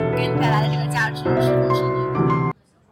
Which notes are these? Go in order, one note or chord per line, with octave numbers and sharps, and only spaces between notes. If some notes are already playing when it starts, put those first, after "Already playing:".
Already playing: E1 D2 C3 E3 A4 E5
B4
D3
D2
C2 B2 C5
E5
D5
C6
D2 C3 E3 D6
C6